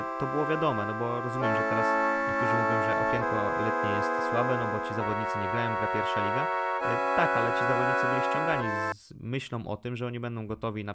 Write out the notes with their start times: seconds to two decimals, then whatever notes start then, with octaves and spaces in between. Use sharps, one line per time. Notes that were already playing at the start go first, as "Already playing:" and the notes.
Already playing: E4 G4 C5
1.40 A3 C#4 E4 A4
3.20 B3 E4 G#4 C5
4.99 F#4 A#4 C#5 E5
6.80 C#4 F#4 B4 E5 G#5
8.59 E4 A4 C5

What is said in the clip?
to było wiadome, no bo rozumiem, że teraz niektórzy mówią, że okienko letnie jest słabe, no bo ci zawodnicy nie grają, gra pierwsza liga. Tak, ale ci zawodnicy byli ściągani z myślą o tym, że oni będą gotowi na